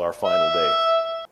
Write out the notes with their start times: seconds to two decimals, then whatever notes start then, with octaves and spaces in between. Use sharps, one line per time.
0.25 E5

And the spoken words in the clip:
our final day.